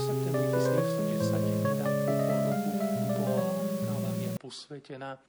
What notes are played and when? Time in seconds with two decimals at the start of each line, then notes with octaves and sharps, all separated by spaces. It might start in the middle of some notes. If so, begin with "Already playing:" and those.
Already playing: C3 G#4
0.12 C3
0.34 C3 D5
0.53 C3 B4
0.65 C5
0.78 E3 C#5
0.99 G#3
1.20 A2 C5
1.43 G#3
1.64 C#3 C#5
1.86 C#3 D5
2.08 C#3 E5
2.19 D#5
2.29 G#3 E5
2.51 G3 F5
2.73 G3
2.81 E5
2.95 B2
3.09 D5
3.16 G3
3.27 C5
3.38 F3 C#5
3.60 G#3
3.82 A#2
4.03 F3